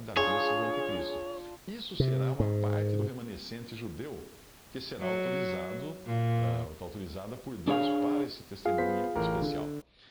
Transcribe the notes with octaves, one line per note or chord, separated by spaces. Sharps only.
D4 F4 G#4 C#5
C3
G#2
F#3
A#2
D4 G#4 C#5 F5
F4 G#4 F5
B3 C5 B6
A1 A#4
D3